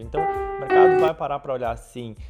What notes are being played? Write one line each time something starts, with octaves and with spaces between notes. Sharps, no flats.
G4
F#4